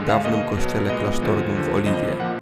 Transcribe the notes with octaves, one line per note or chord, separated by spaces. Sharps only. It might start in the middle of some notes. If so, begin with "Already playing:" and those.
Already playing: D#2 D3 G#3
F5
B2 A#3 D#5
B2 F#3 B3
A#2 G#3 B3 D#5
D#2 D3 F3
D#2 D3 F3
F2 F3 A#3 D#5
A#2 F3 A#3 F#5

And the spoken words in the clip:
dawnym kościele klasztornym w Oliwie,